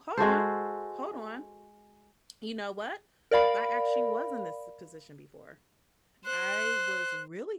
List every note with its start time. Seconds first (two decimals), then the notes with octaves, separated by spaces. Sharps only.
0.17 G#3 F#4 A4 C5
3.31 A#4 D5 F5 B5
6.26 C5 F#6